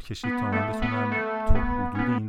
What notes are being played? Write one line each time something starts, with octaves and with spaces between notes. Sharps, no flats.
B3
A3
B3
A3
B3
C#4
B3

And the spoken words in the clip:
کشید تا من بتونم حدود این